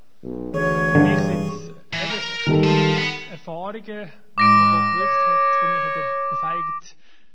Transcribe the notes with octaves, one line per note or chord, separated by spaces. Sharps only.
B1
D2 E3 G#4 C#5 C#6
G2 D3
E3
A#4 A#5
D#3 G3 A4
F4 A5
B3
A2 G#3 D6 A#6 D7
C#5